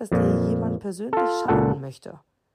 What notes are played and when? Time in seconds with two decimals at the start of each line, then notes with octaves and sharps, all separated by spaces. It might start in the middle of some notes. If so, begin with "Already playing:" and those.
0.12 F2 A#2
1.13 F4 A4
1.48 C#2 A#2 A4 F#5